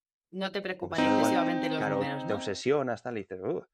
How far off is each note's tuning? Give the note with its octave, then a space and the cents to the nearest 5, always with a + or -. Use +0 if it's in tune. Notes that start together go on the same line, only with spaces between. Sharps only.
C4 +0 D#4 +0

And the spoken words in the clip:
No te preocupan si no, igual, excesivamente los claro, números, te ¿no? obsesionas, tal, y dices, "Ugh".